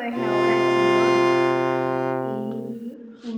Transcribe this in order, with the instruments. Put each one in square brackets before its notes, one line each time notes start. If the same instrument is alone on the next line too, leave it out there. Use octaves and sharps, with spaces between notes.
[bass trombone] C3 [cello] F4